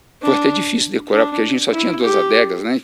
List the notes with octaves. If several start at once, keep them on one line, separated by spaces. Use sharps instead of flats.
D4
D4
E4
G4